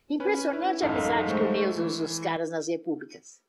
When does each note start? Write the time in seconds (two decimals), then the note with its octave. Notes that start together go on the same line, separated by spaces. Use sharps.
0.20 C#4 B4
0.53 E4
0.82 A1 F#2 D#4 A4 F5 F#5
1.27 G#3 A3 C5 C#6
1.76 E3